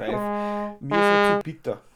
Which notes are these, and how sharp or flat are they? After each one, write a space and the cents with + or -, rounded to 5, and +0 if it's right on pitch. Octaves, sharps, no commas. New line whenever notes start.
G#3 -10
G#3 -35